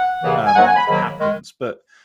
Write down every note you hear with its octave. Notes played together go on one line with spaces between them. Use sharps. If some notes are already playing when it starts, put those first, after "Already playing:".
Already playing: F#5
D#2 C#3 E3
G#5
G#2 D#3 F#3 A#3 F#5
G#5
B5
G#2 D#3 F#3 A#3
D#3 G#3